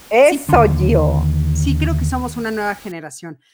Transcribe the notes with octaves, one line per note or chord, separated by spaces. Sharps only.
D#2 D3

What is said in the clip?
Eso yo sí creo que somos una nueva generación.